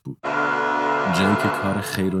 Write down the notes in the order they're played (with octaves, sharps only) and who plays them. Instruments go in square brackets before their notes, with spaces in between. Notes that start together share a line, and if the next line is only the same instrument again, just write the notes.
[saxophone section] D2 B2 D3 E5 F5